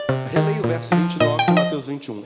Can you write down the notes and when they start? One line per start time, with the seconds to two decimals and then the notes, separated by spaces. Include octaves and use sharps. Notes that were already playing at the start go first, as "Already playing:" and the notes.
Already playing: D5
0.09 C3
0.36 D#3
0.64 A#2
0.92 F3
1.20 A#2 D#5
1.39 G5
1.48 F3
1.57 D#5